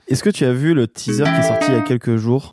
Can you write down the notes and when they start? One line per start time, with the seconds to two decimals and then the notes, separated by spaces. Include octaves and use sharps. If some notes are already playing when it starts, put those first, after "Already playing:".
1.08 G#3 D#4 G#4
1.25 E3 C#4 E4 G4 A#6
1.44 A4 G5 B6
1.61 D4 D#4 F5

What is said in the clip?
Est-ce que tu as vu le teaser qui est sorti il y a quelques jours?